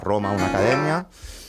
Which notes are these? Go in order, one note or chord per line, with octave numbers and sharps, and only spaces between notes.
C4 E4
D#3 F3 A#3 C#4 D4 F5 F#5
F#2 A#2 C#3 G3
A5 E6 D7